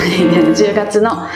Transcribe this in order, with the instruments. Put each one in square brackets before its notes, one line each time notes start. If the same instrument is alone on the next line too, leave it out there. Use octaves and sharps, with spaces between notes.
[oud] G2 A3 [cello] F3 C#5 [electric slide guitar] A#3 D#4 G#4 [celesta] C5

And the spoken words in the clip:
い ね10月の